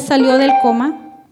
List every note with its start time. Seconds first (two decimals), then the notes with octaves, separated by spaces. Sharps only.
0.20 A#4
0.29 C5
0.39 F#5
0.49 G5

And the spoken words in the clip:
salió del coma,